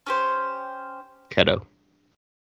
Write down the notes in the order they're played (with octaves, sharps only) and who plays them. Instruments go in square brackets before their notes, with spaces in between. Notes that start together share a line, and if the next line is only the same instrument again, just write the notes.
[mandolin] C#4 G4 C5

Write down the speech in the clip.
Keto.